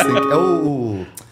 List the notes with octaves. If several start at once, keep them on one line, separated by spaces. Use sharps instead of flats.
C#4 G#4 D#6
C#6
D#6